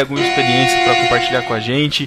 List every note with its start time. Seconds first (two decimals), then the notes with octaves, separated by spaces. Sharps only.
0.16 F4 F#4